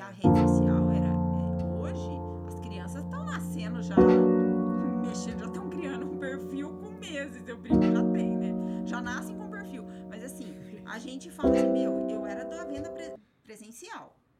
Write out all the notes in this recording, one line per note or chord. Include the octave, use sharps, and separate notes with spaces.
F2 D3 F3 A#3
F#3 A#3 D4 F#4 B4
F#3 A#3 D#4
G3 C4 E4 G4 B4